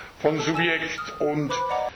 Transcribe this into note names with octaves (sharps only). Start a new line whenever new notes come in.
A4
A5 E6
G#5 E6 E7
D#6 F6
B4 C5 B5 D6 F#6
D5 D#5 F#5 A#5 D6